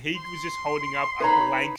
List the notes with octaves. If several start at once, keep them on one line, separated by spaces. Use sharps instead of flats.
C6
D#4 B4 C#5 A#5 B5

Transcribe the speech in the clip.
he was just holding up a blank